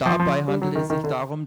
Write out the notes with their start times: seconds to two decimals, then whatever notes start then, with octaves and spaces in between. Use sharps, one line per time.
0.06 F3
0.20 F3
0.48 G3
0.62 F#3
0.75 D#3
0.90 D#3
1.04 D3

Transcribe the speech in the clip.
dabei handelte es sich darum,